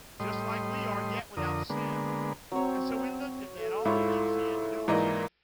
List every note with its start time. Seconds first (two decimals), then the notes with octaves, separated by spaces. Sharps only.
0.20 A2 G3 D#5 C6
1.37 F2 D3 A#4 D#6
1.70 D3 G#3 A#3 B3
2.52 F#3 C4 C#5
3.58 A4
3.85 G#2 E4 F4 C#5
4.88 G#2 E3 A#3 D5 D#5 A#5